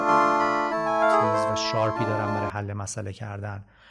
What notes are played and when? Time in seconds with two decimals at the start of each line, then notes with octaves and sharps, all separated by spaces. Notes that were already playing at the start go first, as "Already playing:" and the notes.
Already playing: A3 D4 F4
0.08 C6
0.39 B5
0.70 A3 E4 A5
0.86 G#5
1.02 F5
1.12 G#4
1.22 B4
1.33 C5
1.64 B5
1.80 C6
1.95 G#3 D4 F4 A5
2.26 A5